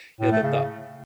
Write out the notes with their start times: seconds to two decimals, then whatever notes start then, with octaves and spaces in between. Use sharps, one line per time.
0.20 A2
0.31 A3
0.43 C#3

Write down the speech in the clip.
ja tota,